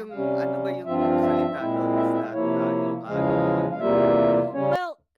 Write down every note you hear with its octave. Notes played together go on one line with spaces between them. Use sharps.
C3 G3 C#4 F5
G2 F3 C4 F4 E5
E5
F5
E5
A#2 G#3 C4 E4
E5
F5
E5
F5
C3 F3 A#3 E4 C#5
E2 C#3 F3 G#3 F5
F5
E2 C3 G3 A#3 F4 E5
C#3 G3 C#4 C#5